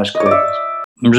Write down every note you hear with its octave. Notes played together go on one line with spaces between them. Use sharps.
D#5
C#5
D5
E5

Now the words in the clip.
as coisas. Mas